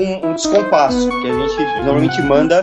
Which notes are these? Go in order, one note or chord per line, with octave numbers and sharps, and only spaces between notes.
E4
D#4
C5
F#5
B3
C#6
A4
G#5
F4
C3
F#5
C4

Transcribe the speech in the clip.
um, um descompasso, que a gente Sim. normalmente manda